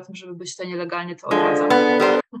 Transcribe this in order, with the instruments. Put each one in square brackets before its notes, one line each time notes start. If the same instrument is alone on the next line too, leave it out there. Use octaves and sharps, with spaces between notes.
[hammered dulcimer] D3 F3 [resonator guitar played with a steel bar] G#3
[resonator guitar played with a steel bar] B3
[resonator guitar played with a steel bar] G3 A#4 C5 [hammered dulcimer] B3